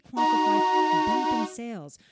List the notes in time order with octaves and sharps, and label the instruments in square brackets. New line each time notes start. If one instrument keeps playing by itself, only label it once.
[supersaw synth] D#4 F#4 [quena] A#5